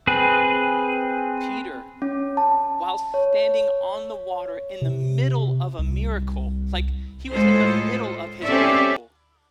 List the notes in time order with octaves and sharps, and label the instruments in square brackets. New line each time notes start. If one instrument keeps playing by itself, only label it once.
[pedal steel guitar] C4 G#4 B4
[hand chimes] C#4
A5
C#5
[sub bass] C3
C2
[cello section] A2 G#3 F4 A4 C5
C4 C#4 G4 A4 D5 E5